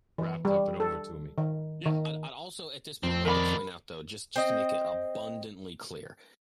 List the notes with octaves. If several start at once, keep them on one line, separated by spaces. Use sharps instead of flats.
E3
G3
A4
D#3
D#3
F2 C4
D#3 A#4 D5 B5
C4 D#5